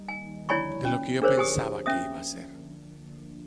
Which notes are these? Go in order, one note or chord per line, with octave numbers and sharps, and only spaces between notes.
G#5
E4 C#5 D5 G#5 B5 C#6
C#4
D4 G#4 A#4 C5 C#5
G4 G#5 D#6
C#4 E5 D#6